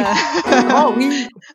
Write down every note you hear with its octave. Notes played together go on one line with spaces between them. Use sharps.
A5 A#5 C6
G#3 A#3 B3 F#4